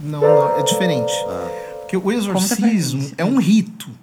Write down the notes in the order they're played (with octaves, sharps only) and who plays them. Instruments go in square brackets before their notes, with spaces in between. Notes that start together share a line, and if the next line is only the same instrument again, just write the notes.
[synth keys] A4 B4 C5 D5 F5 A#5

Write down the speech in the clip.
Não, não, é diferente. Ah. Porque o exorcismo é um rito.